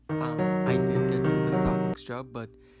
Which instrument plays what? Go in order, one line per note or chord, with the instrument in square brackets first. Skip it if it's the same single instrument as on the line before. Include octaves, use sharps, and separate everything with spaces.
[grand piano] D#3
F#3
C3
C3
D#3
F#3